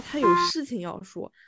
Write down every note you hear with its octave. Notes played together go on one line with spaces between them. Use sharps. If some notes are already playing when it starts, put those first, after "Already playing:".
F3 F4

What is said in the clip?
他有事情要说。